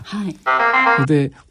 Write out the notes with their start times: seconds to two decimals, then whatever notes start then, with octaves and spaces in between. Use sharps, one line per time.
0.47 C3
0.59 A#3
0.73 C4
0.86 A#3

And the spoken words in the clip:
はい。で、